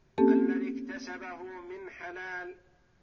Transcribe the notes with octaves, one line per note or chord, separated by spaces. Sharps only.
A#3 C4 C#4 G4 A4 A5